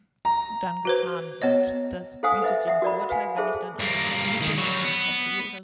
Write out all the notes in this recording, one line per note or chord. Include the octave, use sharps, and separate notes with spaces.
A#5
F#4 B4 C5
B3 C#5 D#5
A4 C5 F5 F#5 G#5 D#6
A4 B4 C5 D#5 E5
E5 F#5
F#4 A#4 D5 D#5 B5
B4 F5 F#5 G#5
G#4 A4 C5 E5 A5
G2 A#3
D#3 G#3
F#3 G3
B3